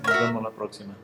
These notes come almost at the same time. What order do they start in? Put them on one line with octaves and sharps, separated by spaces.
C#5 A#4 E5 F#4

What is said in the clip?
Nos vemos la próxima.